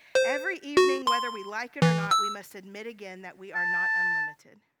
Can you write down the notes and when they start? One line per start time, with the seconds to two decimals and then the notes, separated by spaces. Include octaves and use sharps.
0.15 C5
0.77 F#4
1.07 C6
1.82 E3
2.11 E6
3.55 A5